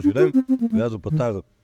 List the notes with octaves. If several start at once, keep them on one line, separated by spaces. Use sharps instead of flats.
D4
F#4
C4
C4
A#3
A3
D#3